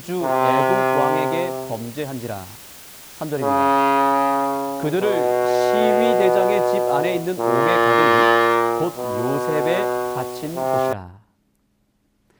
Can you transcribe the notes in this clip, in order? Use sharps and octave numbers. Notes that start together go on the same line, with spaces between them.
C3
C#3
B2
A#2
B2
C3